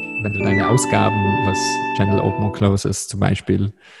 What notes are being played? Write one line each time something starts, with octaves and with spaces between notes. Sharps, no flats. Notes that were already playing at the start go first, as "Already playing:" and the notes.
Already playing: E3 A3 D4 A4 E7
B2 G3 D4 D7
B6
D6
B5
A5
B2 G3 D4
B2 B3 E4 B4 E5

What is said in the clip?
wenn du deine Ausgaben, was Channel Open und Close ist zum Beispiel,